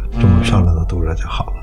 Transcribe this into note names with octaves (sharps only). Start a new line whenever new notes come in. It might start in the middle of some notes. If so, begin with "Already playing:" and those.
A#2